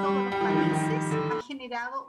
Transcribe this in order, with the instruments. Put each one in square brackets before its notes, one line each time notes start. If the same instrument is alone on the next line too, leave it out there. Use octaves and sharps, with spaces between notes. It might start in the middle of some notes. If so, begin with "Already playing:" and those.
Already playing: [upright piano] G3
G3
F3
D#3
F3
D#3
D3